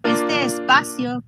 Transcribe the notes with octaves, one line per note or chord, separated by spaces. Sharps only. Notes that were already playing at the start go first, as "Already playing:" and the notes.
A#3 D4 F4